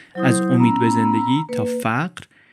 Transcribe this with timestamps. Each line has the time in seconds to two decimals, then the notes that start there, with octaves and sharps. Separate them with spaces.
0.15 F#3 E4 C5 D#6
0.60 B3 C#4 A#5 B5 E6
1.49 A#3 B4